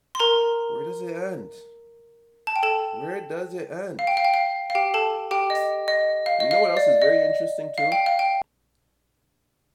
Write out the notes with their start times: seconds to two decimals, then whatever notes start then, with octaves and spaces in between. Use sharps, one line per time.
0.15 C6
0.20 A#4 A#5
2.47 A5
2.56 G5
2.63 A4 A5
3.99 F5
4.07 G5
4.17 F5
4.25 G5
4.34 F5
4.70 F5
4.75 G4 G5
4.94 A4 A5
5.31 G4 G5
5.50 D#5
5.88 D#5
6.26 F5
6.40 D#5
6.51 F5
6.77 D5
7.02 D#5
7.78 F5
7.92 G5
8.06 F5
8.19 G5